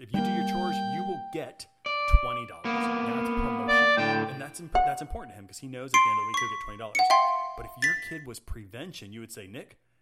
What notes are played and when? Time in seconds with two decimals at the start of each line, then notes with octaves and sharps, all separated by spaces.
0.14 G3 A#3 G5
1.86 D5
2.65 A#3 B3
3.68 D5
3.97 A2 D3 G5
4.75 F#5
5.94 C6 C7 D7
6.34 C#6 B6
6.95 F#5 C#7
7.10 E5 F5 G5 C6
7.82 A6 B6